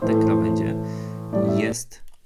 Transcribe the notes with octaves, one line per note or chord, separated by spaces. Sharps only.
A2 E3 A3 C5
A2 G3 D5
E5